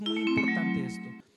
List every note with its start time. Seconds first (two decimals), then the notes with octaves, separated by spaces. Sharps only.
0.06 E4
0.17 A3
0.27 C4
0.37 A3
0.48 F#3